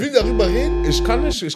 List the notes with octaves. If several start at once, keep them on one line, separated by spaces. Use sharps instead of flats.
G#1 F4